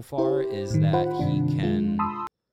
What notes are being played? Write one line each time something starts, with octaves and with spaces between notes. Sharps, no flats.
E4 G4 C5
A2 D#3
F4 C5 F#5 B5
G2 C3 D#3 D4
G#3 F4
A5 B5 C6 D#6 E6